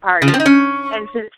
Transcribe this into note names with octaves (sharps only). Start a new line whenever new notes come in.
C#3
F3
C4
D#4
C#4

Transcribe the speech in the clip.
party, and since